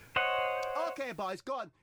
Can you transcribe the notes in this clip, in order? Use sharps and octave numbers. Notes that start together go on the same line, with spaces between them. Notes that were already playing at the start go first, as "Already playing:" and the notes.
C5 C#5 D#5 F#5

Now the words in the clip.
Okay, boys, go on.